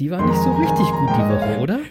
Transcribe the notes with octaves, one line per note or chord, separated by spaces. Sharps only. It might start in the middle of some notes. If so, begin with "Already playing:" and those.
F2 D#3 G#3 C6
A#5
G#5
A#5
F2 D#3 G#3 G#5
C6
A#5
A#2 G#3 G5
D#5
C#5
F5